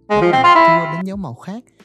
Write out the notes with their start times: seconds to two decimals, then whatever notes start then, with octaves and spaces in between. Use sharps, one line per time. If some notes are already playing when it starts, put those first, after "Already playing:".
0.10 G#3
0.22 F3
0.33 C4
0.44 F4
0.55 E4